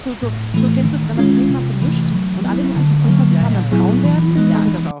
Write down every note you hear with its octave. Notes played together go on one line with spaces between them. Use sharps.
A2
E3 A3
D#3
G#3 C#4 F4
C3
E3 A3
F#3
B3
E4
D3
F#3 A#3
A#2
F#3 B3 E4 G#4
E3
G#3 B3 D#4
E3